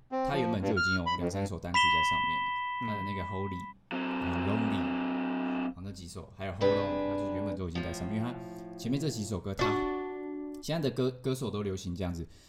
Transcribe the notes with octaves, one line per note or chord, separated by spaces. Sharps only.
C4
F3
G2
F6
B5
F2
G2
B5 B6 E7 G7
F#3 C4
G2 C3 D4 G#4 B4
A2 F3
D4 F#4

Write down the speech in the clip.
他原本就已经有两三首单曲在上面了，他的那个 Holy，然后 Lonely，好那几首，还有 Hold On，他就原本都已经在上面。因为他前面这几首歌，他现在的歌歌手都流行这样子，